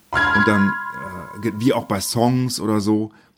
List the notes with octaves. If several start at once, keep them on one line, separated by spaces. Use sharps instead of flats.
B5 C6 F6 G#6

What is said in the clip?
und dann, äh, wie auch bei Songs oder so,